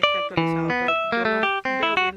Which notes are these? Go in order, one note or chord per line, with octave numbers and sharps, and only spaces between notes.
D5
E3
B3
E5
A#3
A3
G4
C4
E4
F#4